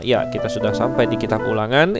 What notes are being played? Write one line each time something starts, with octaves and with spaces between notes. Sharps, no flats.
B2 E5
B2 D5
A3 B4
D4
A3 E4
D4
B2 E4
B2 A4
B4